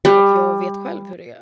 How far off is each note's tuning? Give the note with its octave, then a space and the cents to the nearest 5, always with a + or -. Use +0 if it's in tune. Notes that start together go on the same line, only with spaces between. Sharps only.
G3 +20